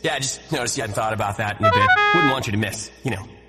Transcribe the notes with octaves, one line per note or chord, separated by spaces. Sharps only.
E5
B4
C5
F#5
G#4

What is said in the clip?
Yeah, I just noticed you hadn't thought about that in a bit. Wouldn't want you to miss, you know,